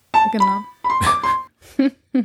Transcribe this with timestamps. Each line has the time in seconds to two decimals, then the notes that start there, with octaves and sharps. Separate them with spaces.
0.14 A5
0.40 B5
0.84 B5
0.90 C6
1.07 D6
1.24 C6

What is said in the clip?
Genau.